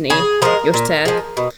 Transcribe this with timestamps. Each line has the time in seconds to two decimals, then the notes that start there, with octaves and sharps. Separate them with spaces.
0.10 C#3 G#4
0.42 F3 G#3 A#4
0.74 A#2
1.05 F3 G#3
1.37 B2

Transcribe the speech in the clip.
niin, just se, että